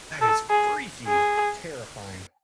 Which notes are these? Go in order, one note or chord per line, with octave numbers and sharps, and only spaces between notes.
A4
G#4
G#4